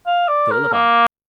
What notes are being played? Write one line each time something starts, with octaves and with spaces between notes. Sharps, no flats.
F5
D5
A#4
A#3